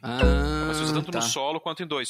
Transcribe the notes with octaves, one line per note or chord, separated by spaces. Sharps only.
B1 B4 E7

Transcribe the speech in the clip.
Ah, Você usa tanto tá. no solo quanto em dois.